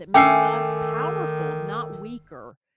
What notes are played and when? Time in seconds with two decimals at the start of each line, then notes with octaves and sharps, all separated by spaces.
0.14 D#3 A3 C#4 G5 G#5 D6 E6 C7